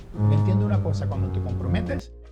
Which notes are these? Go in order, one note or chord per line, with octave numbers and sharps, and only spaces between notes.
G#2
G2
F#2
F2